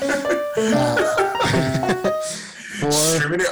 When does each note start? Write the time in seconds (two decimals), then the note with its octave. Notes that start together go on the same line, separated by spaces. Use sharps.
0.02 C#4
0.25 D5
0.57 A3
0.72 D4
1.01 D#5
1.18 G4
1.35 A#5
1.53 C3
1.83 F#4
2.04 D#5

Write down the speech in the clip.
uh, four, Streaming it.